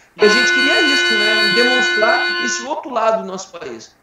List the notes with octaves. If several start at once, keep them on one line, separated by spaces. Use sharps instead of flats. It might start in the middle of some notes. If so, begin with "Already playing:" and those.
F4 F#6